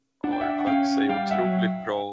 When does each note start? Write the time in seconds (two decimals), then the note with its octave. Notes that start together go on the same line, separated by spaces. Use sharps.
0.24 D4 F#5
0.32 G5
0.41 E5 F#5
0.59 F#5
0.66 C#4 F5 G5
1.09 G3 F5 G5
1.31 E5 F#5
1.39 F#3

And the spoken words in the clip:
har skött sig otroligt bra